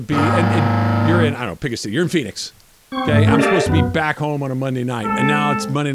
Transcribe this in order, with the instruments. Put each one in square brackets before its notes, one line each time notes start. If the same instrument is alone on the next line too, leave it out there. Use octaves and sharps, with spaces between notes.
[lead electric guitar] G#2 A#3
[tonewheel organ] C4 C#6
G#2 A3
A3 C#4 A#4
G4 A4 D5 D#5 F5 A5
F#2 B3
[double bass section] G#3 C4 [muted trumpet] A4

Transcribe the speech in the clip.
be, and and you're in. I don't know. Pick a city. You're in Phoenix. Okay, I'm supposed to be back home on a Monday night, and now it's Monday